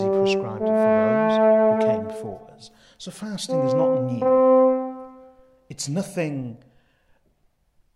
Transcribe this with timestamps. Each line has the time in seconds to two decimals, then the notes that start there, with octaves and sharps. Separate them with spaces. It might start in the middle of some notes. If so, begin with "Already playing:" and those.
Already playing: G3
0.61 A3
3.49 C4
4.22 C4